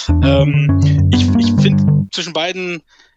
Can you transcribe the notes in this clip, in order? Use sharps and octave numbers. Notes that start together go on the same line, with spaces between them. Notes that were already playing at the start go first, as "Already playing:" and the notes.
E2 D4
D3 C#4
D3
D3
F#2 C#4
D3
F#2
G2 B3
G2
A#3
G2
D3 G3
G2
D3